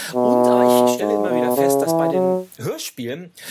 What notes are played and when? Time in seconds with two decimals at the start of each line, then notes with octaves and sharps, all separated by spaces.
0.16 B2
1.00 G#2
1.28 B2
1.57 C#3
1.85 E3
2.13 F#3